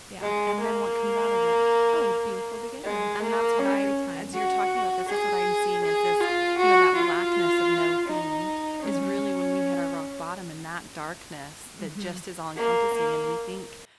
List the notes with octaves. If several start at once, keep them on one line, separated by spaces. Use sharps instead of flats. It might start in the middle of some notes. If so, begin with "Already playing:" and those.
G#3
A#3
G#3
A#3
C#4
F#4
G#4
G#4
F4
F#4
F4
D#4
C#4
A#3
A#3